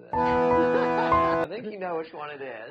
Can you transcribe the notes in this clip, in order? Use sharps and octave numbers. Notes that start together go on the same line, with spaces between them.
E3 B3 E4 B4 A5
B5
C6